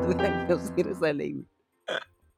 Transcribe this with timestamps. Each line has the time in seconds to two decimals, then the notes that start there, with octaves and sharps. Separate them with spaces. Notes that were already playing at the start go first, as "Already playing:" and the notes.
Already playing: F2 E3 B3
0.19 G4 G5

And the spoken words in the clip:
tuvieran que hacer esa ley, weón.